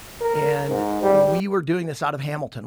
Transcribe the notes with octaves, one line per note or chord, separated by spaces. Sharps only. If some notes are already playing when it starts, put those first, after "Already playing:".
A#4
G#2
G3